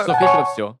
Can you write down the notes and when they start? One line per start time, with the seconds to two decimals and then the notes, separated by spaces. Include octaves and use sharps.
0.10 F#5
0.14 A5
0.18 G#5
0.22 C#5
0.27 C#6